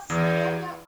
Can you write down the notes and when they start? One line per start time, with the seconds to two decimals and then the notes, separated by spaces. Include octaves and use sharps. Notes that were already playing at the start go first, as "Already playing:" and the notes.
0.10 E2